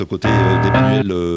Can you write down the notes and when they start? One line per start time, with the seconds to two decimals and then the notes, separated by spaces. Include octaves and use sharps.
0.24 D#1
0.74 C3